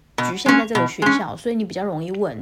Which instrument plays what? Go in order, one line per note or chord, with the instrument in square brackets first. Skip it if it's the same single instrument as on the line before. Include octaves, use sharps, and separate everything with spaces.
[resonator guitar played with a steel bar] B2
G#3 C#4
B2
G#3 C#4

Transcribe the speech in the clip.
局限在这个学校，所以你比较容易问。